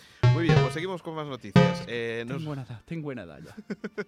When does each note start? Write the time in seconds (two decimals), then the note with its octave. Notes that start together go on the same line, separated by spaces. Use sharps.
0.23 B2
0.49 D#3
0.56 C#3
1.56 C#3 F3